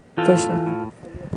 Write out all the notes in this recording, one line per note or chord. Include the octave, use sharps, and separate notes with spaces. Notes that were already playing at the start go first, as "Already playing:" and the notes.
E3 F4 A4
A2
E3
A2